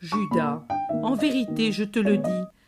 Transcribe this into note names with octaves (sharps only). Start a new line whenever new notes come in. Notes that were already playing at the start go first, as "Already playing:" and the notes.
C#6
A#2 A#3 B5
G5
D#3 A#3 E5
D#5
D#3 A#3
A#2 G#3 B3 C#5
D#5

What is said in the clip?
Judas, en vérité je te le dis,